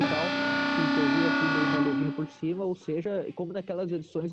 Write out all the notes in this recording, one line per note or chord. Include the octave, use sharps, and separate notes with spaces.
C#4 D5